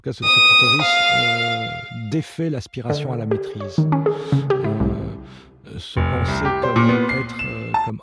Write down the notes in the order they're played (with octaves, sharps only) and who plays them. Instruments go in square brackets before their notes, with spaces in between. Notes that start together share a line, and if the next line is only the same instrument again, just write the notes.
[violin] D#6
F5
[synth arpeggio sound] D3
G4
C#5
D#3
C#4
G#4
C#3
G4
E4
C2
[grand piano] F1
C2
G4
C5
A#2
B3
C7
E7
A5